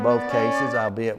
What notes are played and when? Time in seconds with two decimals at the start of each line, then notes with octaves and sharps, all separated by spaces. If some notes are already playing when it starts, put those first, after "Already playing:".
Already playing: B3
0.08 D5
0.28 C#4